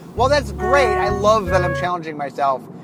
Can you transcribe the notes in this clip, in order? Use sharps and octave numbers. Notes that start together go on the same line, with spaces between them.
C#2 G#2
F#4
E1 G3
E2 C#3 C#5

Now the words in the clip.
while that's great, I love that I'm challenging myself.